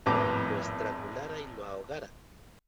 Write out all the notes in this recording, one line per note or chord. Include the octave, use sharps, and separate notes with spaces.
G#1 F2 A2 B3 D6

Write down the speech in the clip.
lo estrangulara y lo ahogara.